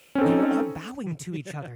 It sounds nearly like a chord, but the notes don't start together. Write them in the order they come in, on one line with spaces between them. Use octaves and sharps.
C#4 C4 A4 D#4